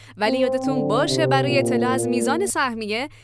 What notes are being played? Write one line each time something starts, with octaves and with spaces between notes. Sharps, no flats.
C4
D3
C3
A#2
A#2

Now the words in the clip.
ولی یادتون باشه برای اطلاع از میزان سهمیه